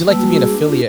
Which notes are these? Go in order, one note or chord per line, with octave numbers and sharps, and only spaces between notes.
G3 A#3 B4 A5 E6
G#3 F#4
G#4
D4
F4 G4